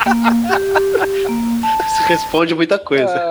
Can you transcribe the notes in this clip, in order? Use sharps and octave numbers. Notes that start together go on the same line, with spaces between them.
A#3
G4
A#3
A5